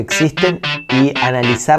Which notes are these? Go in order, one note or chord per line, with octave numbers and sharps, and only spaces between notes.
G3
F3
D3
B2
C3
A2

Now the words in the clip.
existen y analizar